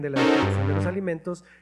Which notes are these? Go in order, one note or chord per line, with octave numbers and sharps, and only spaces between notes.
C#4 D#4 F#4 A4 A#4 C5
G2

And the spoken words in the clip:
de la distribución de los alimentos.